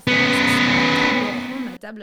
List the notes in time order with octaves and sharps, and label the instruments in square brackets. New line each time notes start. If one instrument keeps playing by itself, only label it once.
[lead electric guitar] B3 C#4